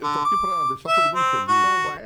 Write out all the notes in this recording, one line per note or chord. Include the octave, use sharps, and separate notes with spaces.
D3
D6
E5
C4
F#4